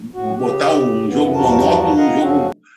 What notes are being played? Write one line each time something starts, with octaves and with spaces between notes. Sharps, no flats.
A2 F#4
C#3 G4
F#2 E3 B3
E2 G2 F3 F#4 A#4 A5
F4 A#4 D#5 F5 F#5
F#2 C#3 F3 C4 C#4 F#4